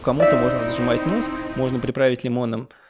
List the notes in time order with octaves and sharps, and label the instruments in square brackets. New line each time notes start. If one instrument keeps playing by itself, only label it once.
[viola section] C4 D#4 E4 [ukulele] D5 E5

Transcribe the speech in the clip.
Кому-то можно зажимать нос, можно приправить лимонным